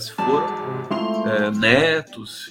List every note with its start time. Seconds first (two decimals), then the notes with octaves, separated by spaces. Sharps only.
0.18 E2 G#2 F#3 D5 A5
0.64 C3
0.91 G#3 A3 C4 E4 F4 C6 F7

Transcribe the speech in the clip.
se foram, é, netos